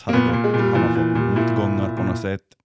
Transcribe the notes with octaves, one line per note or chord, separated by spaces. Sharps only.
A#3
A#2 B3
A#2 A#3
G#3
A#2
G3
A#2 E3
A#2 E3
A#2 G3
A#2 E4
A#2
A#2
A#2